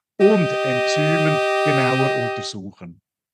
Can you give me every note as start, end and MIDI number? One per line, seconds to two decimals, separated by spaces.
0.20 2.52 67
0.20 2.52 75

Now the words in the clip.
und Enzymen genauer untersuchen.